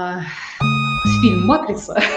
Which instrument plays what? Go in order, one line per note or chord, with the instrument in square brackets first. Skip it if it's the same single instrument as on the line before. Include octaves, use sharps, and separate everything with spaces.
[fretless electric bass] C#3 A3 [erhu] D#6
[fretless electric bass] G#2 G#3